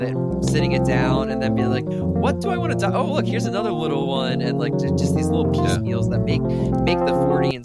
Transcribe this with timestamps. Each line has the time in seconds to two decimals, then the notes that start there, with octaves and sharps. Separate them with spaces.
0.01 C3
0.15 F3
0.30 C2
0.45 C2
0.59 F3
0.73 C4
0.87 C#3
1.01 D#4
1.16 A3
1.30 C4
1.44 A2
1.58 F#4
1.73 D#3
1.87 F#3
2.01 F2
2.16 A#3
2.30 F3
2.44 A#3
2.59 A#2
2.73 A#2
2.87 F#3
3.01 A3
3.16 A#2
3.30 C4
3.45 A#3
3.58 F4
3.73 D#3
3.87 D#3
4.02 F3
4.15 A#3
4.30 C#3
4.45 C#3
4.59 D#3
4.73 F#3
4.87 F2
5.01 F2
5.16 D#3
5.30 A#3
5.45 C3
5.58 F4
5.73 A2
5.87 F#3
6.01 A#1
6.16 A3
6.30 C3
6.45 F3
6.59 C2
6.73 C4
6.87 F3
7.01 C4
7.16 C#3
7.30 F#4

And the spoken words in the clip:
it, and sitting it down, and then being like, "What do I want to? Do- oh, look, here's another little one," and like just, just these little Yeah. piecemeals that make make the Fortean